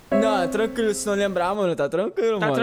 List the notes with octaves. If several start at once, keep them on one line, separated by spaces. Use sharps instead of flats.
C4 C#5 E5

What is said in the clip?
Não, tranquilo, se não lembrar, mano, tá tranquilo, Tá mano.